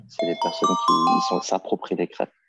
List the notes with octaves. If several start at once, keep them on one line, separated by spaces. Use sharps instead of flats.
E5
A#5
D6
C6
G5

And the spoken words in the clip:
des personnes qui ils sont s'approprient les crêpes.